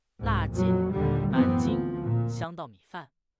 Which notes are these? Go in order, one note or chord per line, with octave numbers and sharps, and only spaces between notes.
C2 G#2
F2 A#2 F#3
D#2 A#2 D3 G3
F#2 A2 E3 B3 C4
D2 F3
A#2